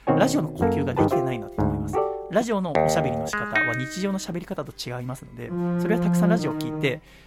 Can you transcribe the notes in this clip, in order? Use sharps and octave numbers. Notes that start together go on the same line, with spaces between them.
B2 D#3 C4 F#4 C#5 G#5
F#2 A#3 A4
G#2 D#3 G4 B4 A5
F4 G4 C5 E5
D2 G#2
F#4 G4 A4 D5
D#2
G#3
D#4
F3
D#3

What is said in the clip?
ラジオの呼吸ができてないなって思います。ラジオのおしゃべりの仕方は日常の喋り方と違いますので、それはたくさんラジオを聞いて、